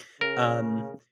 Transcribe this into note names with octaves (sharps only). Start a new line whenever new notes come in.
C#3 A#4